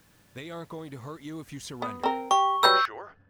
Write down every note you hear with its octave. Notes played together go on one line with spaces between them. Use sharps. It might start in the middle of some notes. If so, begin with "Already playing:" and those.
B3
C4 A#4
G4 C#6
F#3 G3 B4 E6 G6